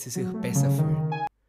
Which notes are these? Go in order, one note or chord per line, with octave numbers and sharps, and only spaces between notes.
F#3
A3
C#3
D#3
G#5